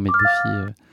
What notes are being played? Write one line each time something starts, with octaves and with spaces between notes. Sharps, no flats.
D6
F6
A6
F5